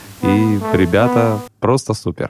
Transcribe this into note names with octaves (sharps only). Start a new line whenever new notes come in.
B3
A3
B3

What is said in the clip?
И ребята просто супер.